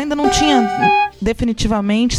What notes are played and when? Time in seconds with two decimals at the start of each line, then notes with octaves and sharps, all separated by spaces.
0.24 G4 F#5
0.81 G#5